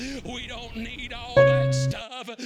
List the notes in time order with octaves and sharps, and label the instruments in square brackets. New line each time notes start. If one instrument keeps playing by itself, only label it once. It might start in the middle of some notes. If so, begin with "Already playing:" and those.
[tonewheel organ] C3 [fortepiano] C#5